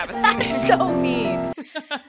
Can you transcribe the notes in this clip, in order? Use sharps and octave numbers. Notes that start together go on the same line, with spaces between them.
A#3 G5
C2
E5
C3
F3 D5
A#3
E5